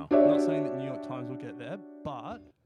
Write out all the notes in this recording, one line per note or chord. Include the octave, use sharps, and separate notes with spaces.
D4 F#4 G4 C#5 D5 E5